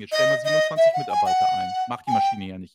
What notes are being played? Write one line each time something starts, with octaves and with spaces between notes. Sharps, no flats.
D#5
D#5
E5
F#5
G#5
F#5
G#5
G5